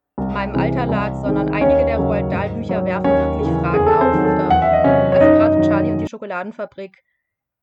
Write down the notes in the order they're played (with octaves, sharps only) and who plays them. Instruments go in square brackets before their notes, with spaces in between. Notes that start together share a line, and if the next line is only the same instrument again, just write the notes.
[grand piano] C2
C3 E3 G#3
C2
C3 D#3 G#3
D#2 C#4 C#5
C#3 F#3
G#2
F#3
D#2 C#4 C#5
C#3 E3
E2 G#4
A4
C4 C5
D#3 F#3
A4
E2 F#5
E5
D#5
C3 F#3 C#4 C#5
C#5
F#2 D#4 D#5
D#3 F#3